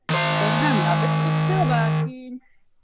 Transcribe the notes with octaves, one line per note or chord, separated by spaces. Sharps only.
D#3 C5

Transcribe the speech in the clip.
tas gan, jā, bet, bet cilvēki